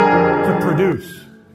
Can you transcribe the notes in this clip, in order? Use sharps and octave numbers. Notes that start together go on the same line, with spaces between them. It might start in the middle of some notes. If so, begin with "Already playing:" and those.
Already playing: F2 D3 G3 G#4 A#4
F2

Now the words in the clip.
to produce.